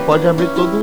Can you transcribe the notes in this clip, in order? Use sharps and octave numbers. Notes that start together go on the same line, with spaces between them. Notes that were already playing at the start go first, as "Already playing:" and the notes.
Already playing: E3 G3 A#3 C#4 G4 B4
D4
C#4 E4
E4 G4